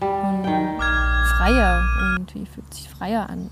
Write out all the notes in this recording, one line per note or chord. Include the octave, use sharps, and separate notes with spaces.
G3
D#3 G5
A#1 D6 F6 G#6
D#7
F6